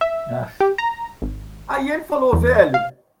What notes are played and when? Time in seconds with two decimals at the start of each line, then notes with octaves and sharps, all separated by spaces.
0.01 E5
0.60 G4
0.78 A#5
1.22 G#1
2.33 E2
2.74 F5